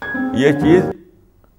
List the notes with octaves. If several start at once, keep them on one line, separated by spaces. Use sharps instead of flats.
G#6
C4
C#4
D3
D#2
G3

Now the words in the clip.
یہ چیز